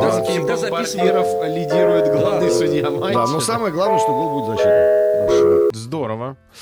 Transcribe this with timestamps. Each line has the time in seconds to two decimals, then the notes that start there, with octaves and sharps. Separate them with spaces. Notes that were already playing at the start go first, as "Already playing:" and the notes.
Already playing: F#4 A4 C5 E5 G5
0.27 E4 G4 B4
0.98 A4 C5 F5
1.70 E4 G#4 C5 D#5
2.41 F4 A4 C5
3.12 C#5 F#5 B5 D6
3.85 A4 C#5 E5 A5
4.56 G#4 B4 D#5
5.28 F4 G#4 B4